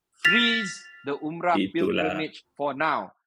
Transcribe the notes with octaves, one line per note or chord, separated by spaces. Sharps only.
F6 A6 B6 F7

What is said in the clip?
freeze the Umrah Itulah. pilgrimage for now.